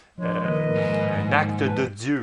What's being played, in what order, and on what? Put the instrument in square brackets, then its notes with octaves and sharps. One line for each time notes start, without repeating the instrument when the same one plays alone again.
[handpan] F3 [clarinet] G#3 [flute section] D4 C#5
[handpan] D#3 A#3 [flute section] A#4 B4 [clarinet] D#5
[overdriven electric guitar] G#2
[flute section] F#5
[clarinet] B4 [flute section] A5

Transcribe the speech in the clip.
euh, un acte de Dieu.